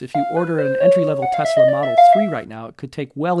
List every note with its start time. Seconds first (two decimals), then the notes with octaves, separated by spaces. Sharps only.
0.15 F5
0.37 B4
0.58 C5
0.80 C#5
1.22 F#5
1.34 F5
1.45 E5
1.57 D#5
1.68 D5
1.83 E5
1.98 F5
2.13 E5